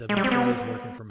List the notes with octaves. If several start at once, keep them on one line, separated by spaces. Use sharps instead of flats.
G#3
G3
C4
B3